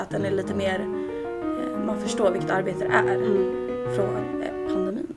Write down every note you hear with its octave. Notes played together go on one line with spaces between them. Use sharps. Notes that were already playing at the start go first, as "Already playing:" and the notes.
D#3
D#3
G#3
G#3
F#3
D4
A#4
F4
D#4
B3
G#3
B3
A#3
F4
D#3
D#3
F#3
B2
B3
F#3
B3
B3
B3
B2
F#4
D4
D4
F#4
D#4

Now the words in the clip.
Att den är lite mer, eh, man förstår vilket arbete det är Mm. från eh, pandemin.